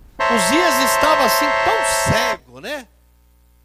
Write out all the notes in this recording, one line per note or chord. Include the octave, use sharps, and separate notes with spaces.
C5 C#5 E5 A5 A#5 C6